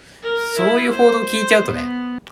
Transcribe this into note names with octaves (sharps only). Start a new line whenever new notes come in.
A#4
E4
C5
C5
B3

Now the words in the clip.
そういう報道聞いちゃうとね、